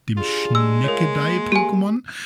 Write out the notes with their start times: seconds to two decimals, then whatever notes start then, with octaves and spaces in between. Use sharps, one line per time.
0.17 D4 F4 G4 G#4
0.55 G#3 E6
0.84 A3 F4 A#4 C#5
1.13 A#3
1.52 G4 G#5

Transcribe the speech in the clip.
dem Schneckedei-Pokémon